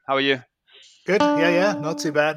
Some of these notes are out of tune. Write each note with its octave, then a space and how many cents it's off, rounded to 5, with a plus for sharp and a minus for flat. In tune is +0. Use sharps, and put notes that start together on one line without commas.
D4 -5